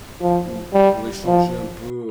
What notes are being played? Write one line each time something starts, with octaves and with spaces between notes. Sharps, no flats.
F3
G3
F3